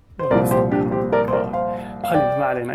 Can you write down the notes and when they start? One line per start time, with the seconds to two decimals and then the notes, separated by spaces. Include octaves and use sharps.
0.19 C5
0.31 C2 A#2 F3 A#4 D5
0.51 G4 C5
0.72 D4 G4
0.92 G4 C5
1.12 A#4 D5
1.28 C5
1.33 A#4 D5
1.53 C5 F5
2.04 F5
2.14 D5 G5